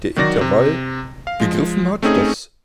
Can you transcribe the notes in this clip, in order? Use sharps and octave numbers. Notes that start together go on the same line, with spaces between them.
D#3 F#3 F#4 D5 A#6
C3
F5
F3 G#3
A3 C4 C#4 D#4 G#4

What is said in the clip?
der Intervall gegriffen hat, dass